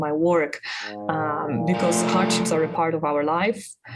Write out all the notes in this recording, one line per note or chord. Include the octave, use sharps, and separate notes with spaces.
G#2
A#2
F3 A3